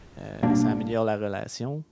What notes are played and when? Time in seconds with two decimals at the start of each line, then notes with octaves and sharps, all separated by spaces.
0.43 B2 G3 A#3 D4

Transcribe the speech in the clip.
euh, ça améliore la relation.